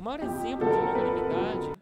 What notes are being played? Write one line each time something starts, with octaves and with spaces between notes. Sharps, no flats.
F2 G4
D3 F#3 A4
A#4
F2 B4
D3 F#3